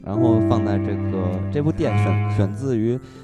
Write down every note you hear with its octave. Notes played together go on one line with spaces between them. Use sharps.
G2 E4
G#2